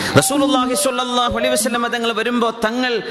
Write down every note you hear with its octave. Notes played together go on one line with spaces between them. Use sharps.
G5
D4
C4
D5
F6
D#6
C#5
D#5
A3
D6